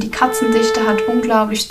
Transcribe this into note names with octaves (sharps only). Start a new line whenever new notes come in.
A4